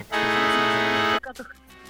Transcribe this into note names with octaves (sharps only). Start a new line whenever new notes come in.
A3 D#4 E4 G#4 F#5